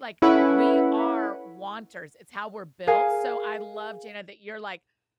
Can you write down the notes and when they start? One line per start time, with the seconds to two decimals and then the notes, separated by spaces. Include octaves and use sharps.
0.22 C#4 E4 A4 B4 F#5
2.87 G#4 A#4 F5 G#5